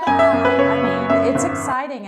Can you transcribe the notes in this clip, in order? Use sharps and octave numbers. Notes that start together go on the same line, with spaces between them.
F#2 G#5
E5
F#2
B4
C#3 C#5
F#3
F#2 E5
G#1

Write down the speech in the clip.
I, I mean, it's exciting.